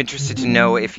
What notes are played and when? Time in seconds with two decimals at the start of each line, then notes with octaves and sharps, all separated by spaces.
0.18 C#3
0.27 G#2
0.37 C4
0.46 F#3